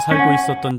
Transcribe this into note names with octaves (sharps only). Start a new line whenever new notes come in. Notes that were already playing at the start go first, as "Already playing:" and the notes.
Already playing: G#5
C#4
F#5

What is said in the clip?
살고 있었던